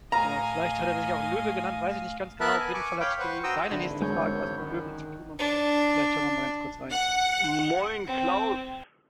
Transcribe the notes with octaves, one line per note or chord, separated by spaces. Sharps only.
A2 D#5 F5 G#5 A#5
B3 A#4 E5 A5 B5 F#6
G#5
G#5 C#6 D6
C#5 F5 G5 B5 D6
B4 C5 F#5 C#6
F#4 C5 G5 A#5 D#6 E6
G#1 D3 E4
E2 G#3 C#5 G6
F#2 D#3 B5
D4
F#5
C4